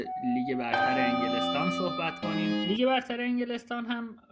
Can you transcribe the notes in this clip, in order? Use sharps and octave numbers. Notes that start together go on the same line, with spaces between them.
F#5
F2 D5 G5 D#6
G#2 G#4